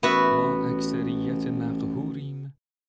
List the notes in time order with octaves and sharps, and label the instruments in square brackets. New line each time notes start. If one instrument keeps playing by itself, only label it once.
[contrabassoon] A1 [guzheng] B3 F#4 E5